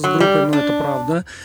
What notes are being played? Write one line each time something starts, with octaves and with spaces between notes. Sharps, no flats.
F#3
G3
D4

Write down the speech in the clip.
с группой, но это правда,